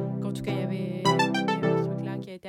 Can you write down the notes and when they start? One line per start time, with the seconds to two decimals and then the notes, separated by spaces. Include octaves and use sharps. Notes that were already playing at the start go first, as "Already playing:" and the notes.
Already playing: C3 E3 G3
0.48 C3 E3 G3
1.05 C3 E3 G3 B5
1.19 A5
1.34 G5
1.48 A4
1.62 C3 E3 G3 A4